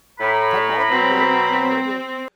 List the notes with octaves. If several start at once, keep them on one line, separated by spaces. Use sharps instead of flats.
A2 A#5 B5
B2 F#3 C4